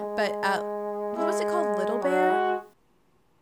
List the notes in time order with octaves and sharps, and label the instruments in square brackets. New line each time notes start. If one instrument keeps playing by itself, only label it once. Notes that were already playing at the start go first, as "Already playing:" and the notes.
Already playing: [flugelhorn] G#3
[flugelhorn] G#3 [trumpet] E4
[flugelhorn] F#3 [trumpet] F#4
[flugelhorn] G#3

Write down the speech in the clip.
but uh, what was it called? Little Bear?